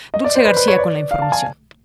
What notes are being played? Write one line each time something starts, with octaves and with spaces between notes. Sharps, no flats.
D#5
D5
C5
B4
B4
C#5
D5
F5
A5
G#5